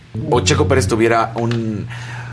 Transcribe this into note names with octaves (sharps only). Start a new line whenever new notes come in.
A2
D#3
D3
F#2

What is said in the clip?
o Checo Pérez tuviera un,